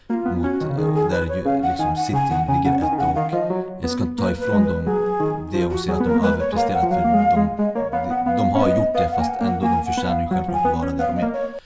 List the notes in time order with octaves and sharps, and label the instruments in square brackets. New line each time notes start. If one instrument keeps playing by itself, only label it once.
[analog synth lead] A#3 [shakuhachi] F#4
[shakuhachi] F4
[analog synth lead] B3
[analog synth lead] C#4 [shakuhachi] F#4
[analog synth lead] D#3
C#3
[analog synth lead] D#3 [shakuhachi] G#4
[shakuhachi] G#4
B4
C#5
[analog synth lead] C#3 [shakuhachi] F5
[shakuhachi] F#5
[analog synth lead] D#3 [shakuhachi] G#5
[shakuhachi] F#5
[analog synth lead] C#3 [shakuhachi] G#5
[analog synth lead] D#3 [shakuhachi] F#5
[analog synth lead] C#3 [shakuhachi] G#5
[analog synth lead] C#3 [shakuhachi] F#5
[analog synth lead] D#3 [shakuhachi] G#5
[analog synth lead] D#3
[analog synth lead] C#3 [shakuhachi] F#5
[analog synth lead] D#3 [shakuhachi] F5
[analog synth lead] F3 [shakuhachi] D#5
[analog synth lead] F#3
B3
[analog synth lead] A#3 [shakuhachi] B4
[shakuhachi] B4
[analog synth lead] G#3
[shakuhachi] B4
[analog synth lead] F#3 [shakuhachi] G#4
[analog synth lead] D#3
F3
[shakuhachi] F#4
[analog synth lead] F#3 [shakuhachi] G#4
[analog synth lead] B3 [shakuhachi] A#4
[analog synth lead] A#3
[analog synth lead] G#3 [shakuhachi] B4
[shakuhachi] C#5
[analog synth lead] G#3
[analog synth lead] A#3 [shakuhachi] F5
[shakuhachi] F#5
[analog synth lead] F3
[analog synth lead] F#3 [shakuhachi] F5
[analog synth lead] A#3
G#3
G#3
[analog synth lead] G#3 [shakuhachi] D#5
[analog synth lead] A#3 [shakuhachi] C#5
[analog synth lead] B3 [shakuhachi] F5
[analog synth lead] B3 [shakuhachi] F#5
[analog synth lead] B3 [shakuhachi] F5
[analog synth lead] C#4
[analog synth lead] B3 [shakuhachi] D#5
[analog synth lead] B3 [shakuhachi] F5
[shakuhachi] F#5
[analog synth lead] A#3
[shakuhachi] G#5
F#5
[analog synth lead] A#3
[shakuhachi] F#5
[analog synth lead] A#3 [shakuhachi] G#5
[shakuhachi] F#5
[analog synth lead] B3
[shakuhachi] F5
[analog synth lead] F#3 [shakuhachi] F#5
[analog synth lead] F3
[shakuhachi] G#5
[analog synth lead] B3
C#4
[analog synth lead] B3 [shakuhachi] F5
[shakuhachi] D#5
[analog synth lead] A#3
[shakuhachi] C#5